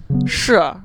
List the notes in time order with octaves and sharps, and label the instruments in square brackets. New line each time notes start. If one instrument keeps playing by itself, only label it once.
[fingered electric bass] C#3 F#3 B3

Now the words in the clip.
是